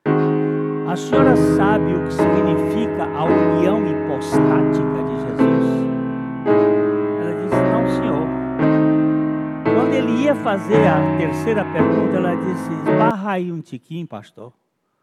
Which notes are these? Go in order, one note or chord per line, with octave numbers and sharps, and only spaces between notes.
D#3 G#3 C4 F#4
E2 C3 D#3 G#3 D#4
F#2 E3 G#3 D#4
F#2 E3 G#3 D#4
C2 C3 D#3 G#3 D#4
C3 E3 A3 C4
A2 G#3 D#4 G#4
C2 C3 F#3 C4 D#4
D#3 A3 C4 D#4
A2 E3 A3 D#4
F#2 D#3 F#3
G#2 E3 A3 C4
D#3 F#3 A3 D#4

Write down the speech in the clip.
A senhora sabe o que significa a união hipostática de Jesus? Ela disse: Não, senhor. Quando ele ia fazer a terceira pergunta, ela disse: Esbarra aí um tiquinho, pastor.